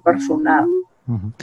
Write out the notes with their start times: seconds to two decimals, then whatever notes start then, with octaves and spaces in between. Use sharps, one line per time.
0.08 C4
0.12 C#4
0.47 C#4
0.55 D#4
0.63 F4
0.72 F#4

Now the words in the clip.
personal. Uh -huh.